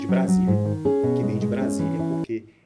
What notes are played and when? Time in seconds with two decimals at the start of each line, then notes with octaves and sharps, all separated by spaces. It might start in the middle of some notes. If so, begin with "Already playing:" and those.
Already playing: C#4
0.09 F#3
0.28 F#3
0.47 G#2
0.65 D#3
0.85 C#4 G#4
1.03 B2
1.23 G#3
1.41 G#3
1.61 C#4
1.79 E3
1.99 C#4 E4